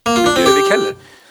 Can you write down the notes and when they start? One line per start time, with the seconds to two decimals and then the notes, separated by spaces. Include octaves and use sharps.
0.06 A#3
0.16 F4
0.26 D4
0.36 C4
0.46 G4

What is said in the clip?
inte i Övik heller.